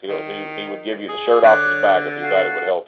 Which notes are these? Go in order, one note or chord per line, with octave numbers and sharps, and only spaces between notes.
D#3
G#4
D3 C#5 D6 F#6
F#4 A4 F5